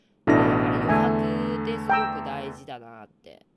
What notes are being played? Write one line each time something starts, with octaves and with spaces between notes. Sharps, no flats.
A1 B2 D4 E4 A4 A#6
E2 D3 A3 A4 E5 G#5
G5 A#5 E6